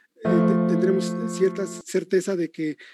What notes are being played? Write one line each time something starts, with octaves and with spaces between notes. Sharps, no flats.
F3 A3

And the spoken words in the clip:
eh, tendremos cierta certeza de que